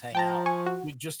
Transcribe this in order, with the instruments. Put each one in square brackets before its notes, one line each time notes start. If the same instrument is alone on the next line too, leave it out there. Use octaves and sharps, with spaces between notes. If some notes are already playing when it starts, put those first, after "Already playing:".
[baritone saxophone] F3 [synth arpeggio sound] G5 A5 A#5
[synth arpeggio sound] G#5 C#6
F#4